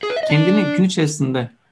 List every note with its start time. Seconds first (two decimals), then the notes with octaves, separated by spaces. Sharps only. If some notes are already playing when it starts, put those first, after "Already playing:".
0.03 G#4
0.10 B4
0.16 E5
0.23 D#5
0.30 D4